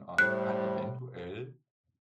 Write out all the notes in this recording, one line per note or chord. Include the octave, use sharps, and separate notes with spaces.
A2 G3 C5 F#6